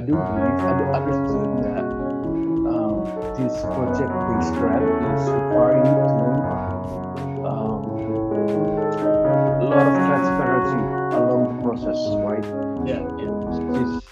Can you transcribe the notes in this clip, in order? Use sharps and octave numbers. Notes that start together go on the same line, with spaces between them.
F#2
C#4
F#3
C#3
C#4
G#3
B2
F#4
C#4
E3
E3
D#4
F#3
A4
D#4
F#2
B3
F#3
E2
C#4
A3
C#3
G#4
D#4
C#3
C#3
B3
F#2
F#2
F#3
C#3
C#3
A3
A2
A2
G#3
D#3
A4
D#4
C#3
C#3
C#4
F#3
F#3
F#4
C#3
F#4
D#4
B2
B2
D#4
G#2
G#4
C#4
E2
B3
G#3
E2
B3